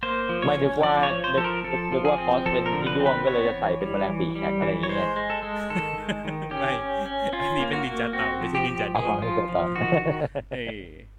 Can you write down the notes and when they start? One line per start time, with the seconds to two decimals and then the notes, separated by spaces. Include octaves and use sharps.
0.03 A#3 C5
0.29 F3
0.42 C#5
0.57 C#4
0.83 F3 D5
1.03 C#5
1.11 F3
1.24 C5
1.37 F3 A4
1.44 A#4
1.64 F3 A4
1.92 F3
2.05 G#4
2.18 C4
2.46 F3 A4
2.66 A#4
2.72 D3
2.87 B4
3.00 C4
3.06 B4
3.27 B3 C#5
3.54 E3
3.81 G3
4.08 E3
4.35 G3
4.62 E3
4.83 C#5
4.89 G#3 C5
5.16 G#3
5.30 A4
5.43 G#3
5.70 D#3 A4
5.98 G#3
6.25 D#3
6.51 C#4 G4
6.79 C#4
7.06 C#4
7.33 C#4 F4
7.60 A#3
7.73 F#4
7.86 A#3
8.13 C4 F#4
8.41 F3
8.55 G4
8.68 F3
8.95 F3 G#4
9.22 F3 F4
9.49 F3
9.76 D#3 F#4
10.03 D#3